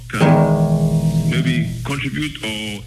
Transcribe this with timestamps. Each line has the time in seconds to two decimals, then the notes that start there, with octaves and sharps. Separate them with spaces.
0.21 E2 D#3 G#3